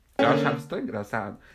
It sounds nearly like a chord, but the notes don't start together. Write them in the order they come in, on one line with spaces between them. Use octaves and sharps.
C#4 D3 A#3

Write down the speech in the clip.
Eu achava isso tão engraçado.